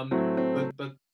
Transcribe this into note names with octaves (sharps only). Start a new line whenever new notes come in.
A2 F#3 A3 C4
C4